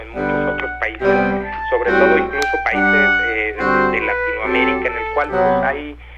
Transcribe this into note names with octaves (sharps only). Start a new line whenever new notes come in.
D3 G3 B3 F#5
C3 G3 B3 G5
A5
A2 G3 C4 F#4 G5
G5
G3 D4 G4 F#5
D3 G3 C4 F#4 C5
B4
F#3 C4 G4 A4
A4
C3 F#3 B3 G4